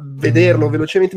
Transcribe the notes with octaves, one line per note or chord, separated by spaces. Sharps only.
A#2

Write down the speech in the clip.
vederlo velocemente